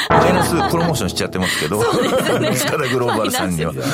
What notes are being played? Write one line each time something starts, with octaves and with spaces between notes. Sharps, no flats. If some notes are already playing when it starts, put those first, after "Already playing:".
E2 A#2 D3 E3 G#3 A3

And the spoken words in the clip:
マイナスプロモーションしちゃってますけど、スカダグローバルさんには。